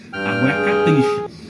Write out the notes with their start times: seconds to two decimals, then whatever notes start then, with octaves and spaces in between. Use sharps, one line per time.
0.13 G2 G5 F6
0.54 G#4